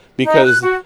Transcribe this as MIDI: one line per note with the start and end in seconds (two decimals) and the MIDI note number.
0.24 0.44 63
0.45 0.56 90
0.62 0.76 66